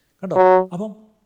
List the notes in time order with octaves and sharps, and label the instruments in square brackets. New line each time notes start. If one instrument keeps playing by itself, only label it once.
[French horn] F#3